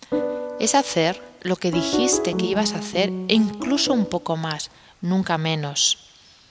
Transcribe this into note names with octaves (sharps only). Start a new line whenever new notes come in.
B3 D4
C#4 E4
D4 F#4
E4 G#4
F#3 A3
G#3
F#3
G#3
C#4 E4
B3 D4